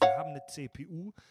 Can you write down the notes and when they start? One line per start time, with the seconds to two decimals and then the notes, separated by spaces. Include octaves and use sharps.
0.02 C#5 F5 F#5